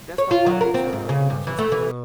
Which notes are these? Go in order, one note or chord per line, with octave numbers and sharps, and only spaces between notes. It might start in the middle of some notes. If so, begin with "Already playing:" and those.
C#5
F4
F#3
A#4
C4
G#2
C#3
G2
E3
A3
E3